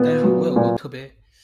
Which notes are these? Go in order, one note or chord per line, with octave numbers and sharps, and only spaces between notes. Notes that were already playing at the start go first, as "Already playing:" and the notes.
Already playing: A#2 B3
F#3
A#2